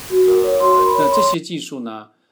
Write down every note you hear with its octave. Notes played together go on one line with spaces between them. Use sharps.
F#4
A#4
C#5
F#4 C6
A#4
B5
C#5
C#5 C6